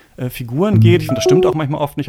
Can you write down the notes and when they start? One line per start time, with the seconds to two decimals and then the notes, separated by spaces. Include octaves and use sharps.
0.73 A2
0.94 D#3
1.09 E5
1.26 F#4